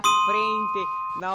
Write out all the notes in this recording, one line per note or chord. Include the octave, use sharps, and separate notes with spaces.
C6 D#6 D#7